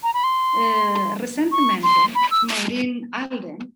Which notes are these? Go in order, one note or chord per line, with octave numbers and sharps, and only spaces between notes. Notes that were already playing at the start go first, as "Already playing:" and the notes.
A#5
B5
C6
C#6
C6
B5
E6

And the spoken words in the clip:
Uh, recentemente, Maureen Alden,